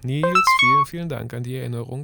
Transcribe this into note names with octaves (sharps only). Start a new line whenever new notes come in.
C5
E6
C6
C#6